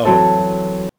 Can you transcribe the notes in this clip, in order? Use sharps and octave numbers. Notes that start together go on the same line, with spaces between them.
E3 F#3 C4 F#4 A4